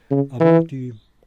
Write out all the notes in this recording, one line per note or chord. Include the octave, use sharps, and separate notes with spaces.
C#3
E3